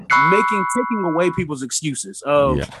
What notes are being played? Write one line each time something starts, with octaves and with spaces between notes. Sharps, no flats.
B5 C#6 E6 F#6 C7 C#7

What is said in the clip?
making taking away people's excuses of Yeah.